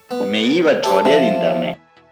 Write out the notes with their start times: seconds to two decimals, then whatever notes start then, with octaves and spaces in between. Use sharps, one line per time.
0.11 B3
0.84 E4 G4 C5 A5
1.05 F3 E5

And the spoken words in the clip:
Me iba a chorear internet.